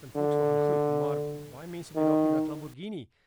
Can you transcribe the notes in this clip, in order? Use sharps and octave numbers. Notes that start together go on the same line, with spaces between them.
D3
D#3